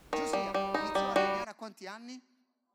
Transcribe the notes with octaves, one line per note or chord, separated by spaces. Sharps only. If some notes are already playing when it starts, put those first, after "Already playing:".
D#3
G3
G3
D#4
G3
G3 F#4